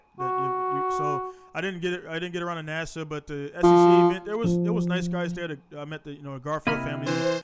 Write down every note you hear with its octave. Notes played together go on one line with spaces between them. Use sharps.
F#4
F3
F3
C3 A#3 E4 D#5 B5 F6
E3 C5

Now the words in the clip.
That you, you so I didn't get it. I didn't get around to NASA, but the SCCA event there was there was nice guys there. To, I met the you know Garfield family,